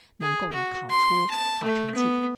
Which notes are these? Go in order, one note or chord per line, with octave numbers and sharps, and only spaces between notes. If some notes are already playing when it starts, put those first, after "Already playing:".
G#4
F#4
C6
A5
A3
B3